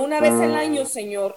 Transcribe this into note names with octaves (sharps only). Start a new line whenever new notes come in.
A#2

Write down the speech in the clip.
una vez al año, señor